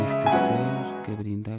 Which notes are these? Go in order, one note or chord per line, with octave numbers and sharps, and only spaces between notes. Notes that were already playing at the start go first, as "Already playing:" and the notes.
Already playing: C#3 G#3 C#4 G#4 E5
E5
G#5
G#2 F#3 C#4 F#4 B4 F#5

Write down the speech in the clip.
este ser que brinda